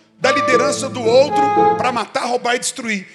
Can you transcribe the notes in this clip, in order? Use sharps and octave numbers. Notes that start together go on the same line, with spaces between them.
A2 D5
F3 A3 F4 A4
A2
F3 A3 F4 A4
A2 G#4
F3 A3 F4 A4